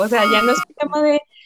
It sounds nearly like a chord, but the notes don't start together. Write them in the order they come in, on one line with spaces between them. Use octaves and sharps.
C#6 D#6 C#7 F6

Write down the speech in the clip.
O sea, ya no es un tema de